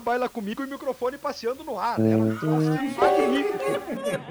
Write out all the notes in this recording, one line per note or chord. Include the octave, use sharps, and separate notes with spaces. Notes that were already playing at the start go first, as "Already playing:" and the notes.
A2
D#3
G4 D5 F#5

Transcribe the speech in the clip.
baila comigo e o microfone passeando no ar. Era um troço magnífico.